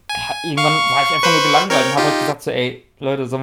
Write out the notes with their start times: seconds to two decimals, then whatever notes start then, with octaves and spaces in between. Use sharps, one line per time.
0.09 G#5
0.58 F5 C#6
1.23 B4 C5 B5
1.70 C4 A#4 C#5 G5
1.97 D#4 F4 G4